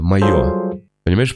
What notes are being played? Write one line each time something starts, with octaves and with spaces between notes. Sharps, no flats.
F#3 G3 F4 G#4 A4 C5